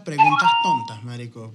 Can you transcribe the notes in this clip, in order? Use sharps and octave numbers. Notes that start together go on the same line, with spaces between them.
A5
G#5
C#6
F6
A#5